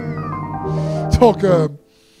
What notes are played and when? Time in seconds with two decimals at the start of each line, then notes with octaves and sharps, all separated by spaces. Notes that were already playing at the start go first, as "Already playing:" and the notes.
Already playing: G1 G2 D#3 A#3 D6
0.17 D#6
0.23 D6
0.32 C6
0.43 A#5
0.54 G5
0.63 D#2 D#3 G3 D4
0.77 D5
0.86 D#5
0.95 F5
1.05 G5
1.46 D#3 G3 C4